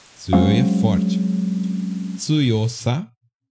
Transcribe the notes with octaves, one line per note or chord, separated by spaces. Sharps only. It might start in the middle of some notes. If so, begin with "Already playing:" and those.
F#3 G#3 C4 C#4 F5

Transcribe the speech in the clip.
Tsuyoi é forte. Tsuyosa